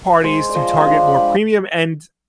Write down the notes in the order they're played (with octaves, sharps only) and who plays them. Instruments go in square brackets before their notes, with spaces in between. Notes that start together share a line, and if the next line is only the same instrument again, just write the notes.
[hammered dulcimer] G#3 G#4 C5
D5
F3 C5 D#5
D#5
D4 D5 F5
G5 B5
G#3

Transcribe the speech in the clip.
parties to target more premium end,